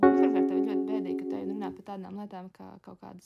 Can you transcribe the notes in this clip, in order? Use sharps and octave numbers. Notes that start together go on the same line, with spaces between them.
C#4 F#4 G#4